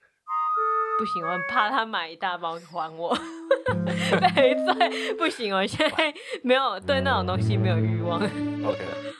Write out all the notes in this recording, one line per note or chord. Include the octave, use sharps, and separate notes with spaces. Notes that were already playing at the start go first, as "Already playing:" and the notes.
A#5 C6 D#6
A4 F6
C#5
E4
G#2 F3 C5
C4 D#5
A4
F#2
A2
D4
C#5